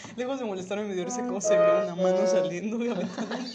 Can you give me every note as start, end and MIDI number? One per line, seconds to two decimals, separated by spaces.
1.03 1.30 59
1.44 1.81 53
1.44 1.81 56
1.44 1.81 69
1.44 1.81 75
1.98 2.47 53
1.98 2.47 54
1.98 2.47 73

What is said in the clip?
Lejos de molestarme me dio risa cómo se vio una mano saliendo y aventando un